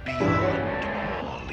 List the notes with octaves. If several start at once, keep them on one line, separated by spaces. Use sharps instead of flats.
E5
A1 G2 E3 E4
F#4 G#4 C#5
D3 A3
A#2 G#3
F2